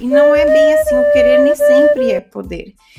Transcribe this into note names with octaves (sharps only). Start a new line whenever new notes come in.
D5
D#5
D#5
D5
D5
C5